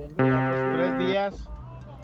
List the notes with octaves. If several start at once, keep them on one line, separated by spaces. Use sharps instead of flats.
C3